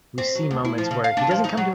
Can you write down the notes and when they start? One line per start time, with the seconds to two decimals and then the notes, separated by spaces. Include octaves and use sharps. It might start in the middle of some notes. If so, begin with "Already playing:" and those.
0.18 C4
0.35 F#3
0.51 D2
0.65 E4
0.78 F3
0.91 C#3
1.04 F5
1.17 D4
1.31 F3
1.44 D#4
1.57 F#3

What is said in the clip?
we see moments where he doesn't come to